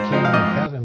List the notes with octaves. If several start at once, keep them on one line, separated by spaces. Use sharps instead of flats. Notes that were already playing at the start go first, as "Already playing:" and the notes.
Already playing: G#2 C5
F3 C4 D#4
F5
G#2 D#5